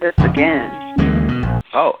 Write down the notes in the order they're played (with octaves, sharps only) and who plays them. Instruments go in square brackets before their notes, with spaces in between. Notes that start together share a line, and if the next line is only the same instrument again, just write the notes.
[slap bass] E2 C#3 F3
C#4
D2 E3 G#3 A#3
B2
A#1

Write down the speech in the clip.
this again. Oh,